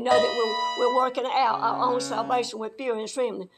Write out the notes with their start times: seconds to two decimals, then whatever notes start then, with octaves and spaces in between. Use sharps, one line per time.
0.11 A#3 D#5 B5
1.50 C#3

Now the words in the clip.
know that we're we're working out our own salvation with fear and trembling.